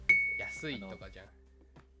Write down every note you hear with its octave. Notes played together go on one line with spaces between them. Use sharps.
C#7